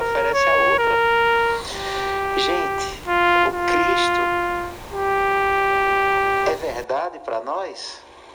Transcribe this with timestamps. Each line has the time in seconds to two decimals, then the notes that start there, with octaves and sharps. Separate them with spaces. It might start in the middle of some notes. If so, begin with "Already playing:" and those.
Already playing: A#4
0.33 C#5
0.79 A#4
1.71 G4
3.07 F4
3.53 F4
4.91 G4